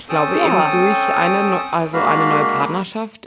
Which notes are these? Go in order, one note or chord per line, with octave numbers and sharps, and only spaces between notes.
C4 C#4 A4 G5 D#6 E6
G#3 A#3 D4 F#4 F5 B5